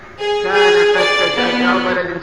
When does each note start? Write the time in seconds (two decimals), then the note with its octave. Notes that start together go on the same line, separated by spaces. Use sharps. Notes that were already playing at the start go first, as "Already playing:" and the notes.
0.19 G#4
0.52 G#4
0.97 D5
1.37 B3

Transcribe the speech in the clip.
كان قد تز... أو بلد